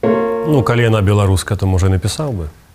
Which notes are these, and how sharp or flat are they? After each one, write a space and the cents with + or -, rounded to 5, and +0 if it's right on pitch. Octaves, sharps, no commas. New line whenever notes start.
A#3 -30 F4 +0 C#5 -15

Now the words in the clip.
Ну калі яна беларуска, то можа напісаў бы.